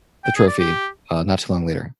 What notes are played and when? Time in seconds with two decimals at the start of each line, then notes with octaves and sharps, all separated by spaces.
0.25 G5
0.36 G#4
0.48 D5
0.59 G4